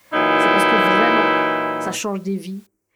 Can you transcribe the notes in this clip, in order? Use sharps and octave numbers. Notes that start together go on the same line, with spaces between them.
A#2 E3 F#3 D#4 E4